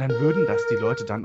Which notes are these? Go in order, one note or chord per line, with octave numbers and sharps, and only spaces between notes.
A#4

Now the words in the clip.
dann würden das die Leute dann